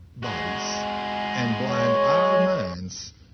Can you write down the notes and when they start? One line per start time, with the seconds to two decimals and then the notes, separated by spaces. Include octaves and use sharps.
0.23 G#3 F#4
1.70 C#5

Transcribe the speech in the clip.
bodies and blind our minds